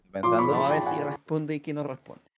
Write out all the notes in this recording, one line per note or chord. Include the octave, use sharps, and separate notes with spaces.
A#2 F3 C6 D6
B5 C#6
A5 B5
G5 A5
F#5 G#5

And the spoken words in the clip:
Pensando Vamos a ver si responde y qué no responde.